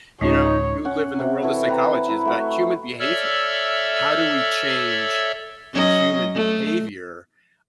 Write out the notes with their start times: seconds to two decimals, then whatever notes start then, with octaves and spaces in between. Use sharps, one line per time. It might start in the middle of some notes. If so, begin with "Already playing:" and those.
0.21 D1 G#3 C#4 D#4 F4 C#5
0.85 C#4 F#5
1.19 C3
1.43 E3 F#4 A4
1.69 B4 E5 G5 A#5
2.08 E4
2.25 A3 F#4
2.99 A4 C#5 D5 E5 E6 F6
5.73 F#3 C#4 D#5
6.34 A3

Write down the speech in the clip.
you know, you live in the world of psychology. It's about human behavior. How do we change the human behavior